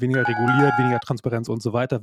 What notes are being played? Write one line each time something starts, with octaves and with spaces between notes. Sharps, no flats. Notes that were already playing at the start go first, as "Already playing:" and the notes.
F#6
G#5
F#5
F6
G#5